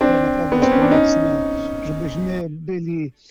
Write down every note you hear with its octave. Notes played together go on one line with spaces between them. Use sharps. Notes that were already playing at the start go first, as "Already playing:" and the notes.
C4 D4
B3
C4
C#4
D4
C#4 D#4